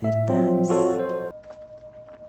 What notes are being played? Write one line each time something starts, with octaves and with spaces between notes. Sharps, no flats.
A2 E5
F3 F#3 C4 F4
F4 F#4 A4 C#5
C5